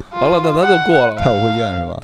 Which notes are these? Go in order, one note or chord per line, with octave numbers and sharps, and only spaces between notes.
F4
F#5
F5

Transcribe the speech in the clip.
完了，那咱就过了。太武会见是吧？